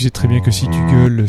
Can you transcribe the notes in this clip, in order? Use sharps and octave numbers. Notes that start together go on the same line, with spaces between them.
F#2
E2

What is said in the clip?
sais très bien que si tu gueules,